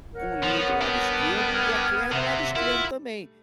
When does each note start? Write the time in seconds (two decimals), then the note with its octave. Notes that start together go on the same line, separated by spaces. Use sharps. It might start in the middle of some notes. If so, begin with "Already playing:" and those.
0.14 A#4 C#5 F#5
0.43 F3 B3
0.81 D4 G4
1.52 F6 G#6
2.12 C3 E5 F#5
2.56 E4 F4 A#4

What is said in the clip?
com o Leon do lado esquerdo e a Claire do lado esquerdo também.